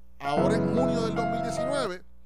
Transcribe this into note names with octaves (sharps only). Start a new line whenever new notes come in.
F5
F#2 C#3 E3 G#3 B3 E5
E5
F5
D#5